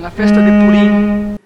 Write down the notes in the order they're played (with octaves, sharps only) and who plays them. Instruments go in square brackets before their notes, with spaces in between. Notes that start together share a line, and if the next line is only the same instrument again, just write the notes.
[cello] G#3